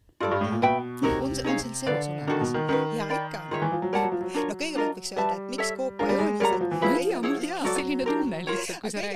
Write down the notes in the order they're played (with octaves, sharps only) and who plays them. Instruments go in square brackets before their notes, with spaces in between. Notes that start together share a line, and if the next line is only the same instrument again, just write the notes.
[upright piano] G2 [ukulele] F4 A4 D5
[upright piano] G2
A2
A#2
[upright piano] B2 [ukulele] B4 E5 G5 B5
[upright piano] C3 [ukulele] D#4 F#4 A#4 C#5
[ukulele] D#4 G#4 C#5 F5
[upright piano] D3 [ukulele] B4 D5 F5
[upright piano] D#3 [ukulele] D4 F#4 A4
[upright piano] B2
D#3
[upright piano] D#3 [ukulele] C#4 F#4 B4
[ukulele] A#4 D5 G5 B5
[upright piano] D#3 [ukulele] F4 G#4 C#5 E5
[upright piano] E3
F3
F#3
[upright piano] G3 [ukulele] A#4 C#5 F#5 A5
[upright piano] F#3
F3
F#3
[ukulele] D4 F4 A#4 C#5
D4 F4 A#4 D#5
[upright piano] G3 [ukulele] B4 E5 A5
[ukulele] A4 C#5 E5
[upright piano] G#3 [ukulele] D4 F4 A#4
[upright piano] G3
G#3
[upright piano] G3 [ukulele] A#4 C#5 F#5 A#5
[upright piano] F#3
F3
E3
[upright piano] F3 [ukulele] E4 G#4 B4 E5
[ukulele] E4 G#4 C#5 F#5
[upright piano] F#3 [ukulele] F#4 A4 D5
[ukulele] D4 G4 A#4
F4 A#4 C#5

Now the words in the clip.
mm. -hmm. on see, on seal seos olemas? jaa, ikka on no kõigepealt võiks öelda, et miks koopajoonised. ma ei tea, mul tekkis selline tunne lihtsalt, kui sa rääkisid.